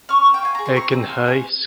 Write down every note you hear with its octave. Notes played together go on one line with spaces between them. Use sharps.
C#4 C#6 F6
A#3
G5
F4 G#5
G#4 A#5
C6
C4 A#5 C#6
C4
F4
G#4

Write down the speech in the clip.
Ag yn hais